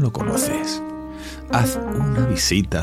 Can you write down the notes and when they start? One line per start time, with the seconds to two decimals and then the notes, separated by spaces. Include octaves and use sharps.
0.19 G#3
0.27 A#3
0.34 C4
0.42 D4
0.50 D#4
1.50 C4
1.63 C4
1.75 A#3
1.87 G#3
2.00 G#3
2.17 C4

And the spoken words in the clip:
lo conoces, haz una visita